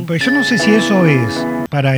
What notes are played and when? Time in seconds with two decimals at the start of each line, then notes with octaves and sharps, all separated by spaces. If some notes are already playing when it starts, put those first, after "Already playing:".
0.20 C#3 A6
0.59 E3 B3 E4 B4
0.98 C#3
1.36 E3 B3 E4 B4